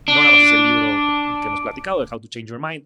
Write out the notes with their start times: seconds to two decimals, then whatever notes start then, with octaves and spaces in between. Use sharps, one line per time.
0.08 D4